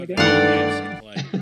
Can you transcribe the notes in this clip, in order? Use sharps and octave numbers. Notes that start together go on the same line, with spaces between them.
G2 D#3 E3 A3 D5 F5 F#5